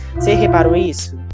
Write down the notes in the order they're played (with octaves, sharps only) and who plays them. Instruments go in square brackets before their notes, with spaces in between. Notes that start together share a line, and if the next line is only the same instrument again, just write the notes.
[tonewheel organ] C2 G2 B2 [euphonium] E4 [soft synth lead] F4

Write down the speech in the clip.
Você reparou isso?